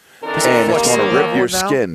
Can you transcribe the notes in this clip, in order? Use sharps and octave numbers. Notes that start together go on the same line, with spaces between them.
D#3 E3 C4 D4 A4 A#4
D#2 D#3 A#3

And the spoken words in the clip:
Doesn't and it's going to rip your skin.